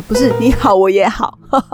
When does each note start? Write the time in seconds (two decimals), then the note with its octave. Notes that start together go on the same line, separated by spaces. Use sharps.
0.15 A#2 G#3 B3 B4
0.31 A#4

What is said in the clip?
不是你好，我也好，